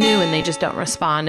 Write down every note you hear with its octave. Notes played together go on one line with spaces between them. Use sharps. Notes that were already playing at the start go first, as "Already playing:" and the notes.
C#4 A4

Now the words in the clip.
new? And they just don't respond